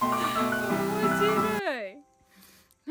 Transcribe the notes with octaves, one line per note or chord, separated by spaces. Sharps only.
B2 A3 C6
D6
D6
B2 A3 E6
F#6
C3 E3 G3
C3 E3 G3 E6
F#6
E6
D6
A2 G3 E6